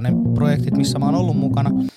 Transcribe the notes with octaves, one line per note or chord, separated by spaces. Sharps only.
F3 A#3
A#2
F3 A#3
B2
G#3 C#4
B2
G#3 C#4
A#2
G3 C4
A#2
G3 C4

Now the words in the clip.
Ne projektit, missä mä oon ollut mukana,